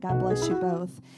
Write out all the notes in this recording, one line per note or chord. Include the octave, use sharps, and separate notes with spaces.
B1 B2 F#4
G#4
E4
F#4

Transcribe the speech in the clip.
God bless you both.